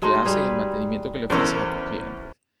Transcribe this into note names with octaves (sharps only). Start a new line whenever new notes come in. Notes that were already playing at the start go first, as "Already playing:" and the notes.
G#3 D#4 F#4 A5 C6
G3 G#4 B4
E2 C#4 A4 A#4 C5